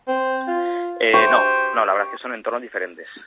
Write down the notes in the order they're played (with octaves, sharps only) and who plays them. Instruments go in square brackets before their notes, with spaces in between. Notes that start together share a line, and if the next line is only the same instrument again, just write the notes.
[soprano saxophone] C4
F4
[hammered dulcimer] G4 C#6 [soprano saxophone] C5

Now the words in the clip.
Eh, no, no, la verdad es que son entornos diferentes.